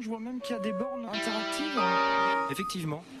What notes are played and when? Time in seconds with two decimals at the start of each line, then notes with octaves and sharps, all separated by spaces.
0.42 C#5
1.13 G3 E4
1.77 C#4 A#4 D#6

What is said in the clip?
Je vois même qu'il y a des bornes interactives. Effectivement,